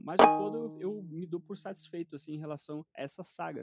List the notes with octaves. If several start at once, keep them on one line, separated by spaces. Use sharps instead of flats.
D#3 D4 G#5